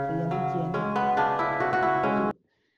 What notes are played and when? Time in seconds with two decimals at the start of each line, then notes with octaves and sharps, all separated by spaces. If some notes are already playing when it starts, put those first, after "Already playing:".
Already playing: C#3
0.31 F#3
0.74 G#3 C#4
0.96 B3
1.17 C#3 D4
1.39 E4
1.60 C#3 F#4
1.73 F#4
1.82 E4
2.03 G#3 C#4